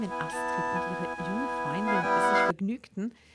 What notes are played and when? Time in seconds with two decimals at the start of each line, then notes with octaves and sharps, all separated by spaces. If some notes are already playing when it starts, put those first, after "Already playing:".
Already playing: B3 E4
0.11 G#5
0.32 B3 E4 A5
0.75 G#5
1.17 B3 E4
1.87 F5
1.94 F#5
2.02 G3 B3 E4 G5
2.23 F#5
2.34 F5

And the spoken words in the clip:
wenn Astrid und ihre junge Freundin sich vergnügten,